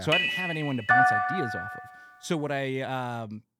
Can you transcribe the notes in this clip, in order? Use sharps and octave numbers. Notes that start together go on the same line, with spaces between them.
B6 D#7 E7 F#7
F#5 D6 F#6 A6